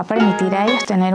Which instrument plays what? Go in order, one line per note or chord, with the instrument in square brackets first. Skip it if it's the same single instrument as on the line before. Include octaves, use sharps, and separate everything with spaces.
[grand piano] F#4
[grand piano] G#3 G#4 [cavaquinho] A#4
[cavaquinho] C#5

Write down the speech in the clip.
a permitir a ellos tener